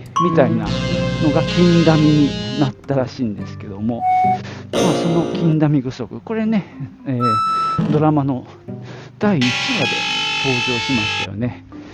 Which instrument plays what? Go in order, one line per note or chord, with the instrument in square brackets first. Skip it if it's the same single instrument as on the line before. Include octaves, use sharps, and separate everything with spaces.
[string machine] E3 [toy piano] C6 C#6
[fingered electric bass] A#1 [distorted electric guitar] C3 [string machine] C5
[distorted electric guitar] G#3
[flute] F#5
[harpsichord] A#1 C#3 A#3
[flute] E6
[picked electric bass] E3 G#3 A3
[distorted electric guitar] G3 C#4
A4 G#5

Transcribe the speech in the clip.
みたいなのが金だみになったらしいんですけども、まあ、その金だみ不足。これね、えー、ドラマの 第1話で 登場しましたよね。